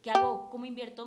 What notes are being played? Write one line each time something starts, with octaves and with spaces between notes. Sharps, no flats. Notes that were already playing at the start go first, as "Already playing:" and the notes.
G4